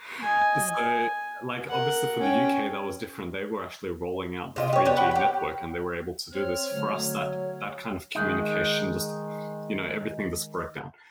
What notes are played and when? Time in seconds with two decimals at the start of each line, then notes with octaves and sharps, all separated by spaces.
0.22 D#5 G#5
0.66 G#5
1.69 A#4 F#5
2.18 C#4 G5
4.56 C3 F4 D#5
4.73 G4 C#5
4.85 B3 D4 G4 C#5
4.97 B4 F#5 G5
5.11 G4 C#5
6.34 C4 C#5 F6
6.72 D3 F#3 A3
8.15 D#3 G#3 D#4